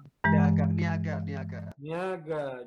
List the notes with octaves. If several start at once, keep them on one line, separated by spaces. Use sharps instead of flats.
G2 E3 G#3